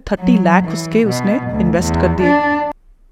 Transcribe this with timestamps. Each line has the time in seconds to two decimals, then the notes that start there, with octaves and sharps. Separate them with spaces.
0.19 F#3
0.64 E3
1.07 B2
1.50 D2
1.80 E2
2.22 D4